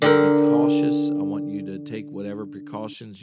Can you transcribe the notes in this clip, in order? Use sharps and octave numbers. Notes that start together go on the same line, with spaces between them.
D3 G4 A#4